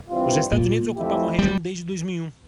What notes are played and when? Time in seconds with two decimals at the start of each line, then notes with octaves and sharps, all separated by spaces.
0.09 G2 E3 G3 C4 F4
0.53 A#2
0.96 F2 E3 A3 E4 G4
1.39 G3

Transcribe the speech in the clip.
Os Estados Unidos ocupavam a região desde 2001,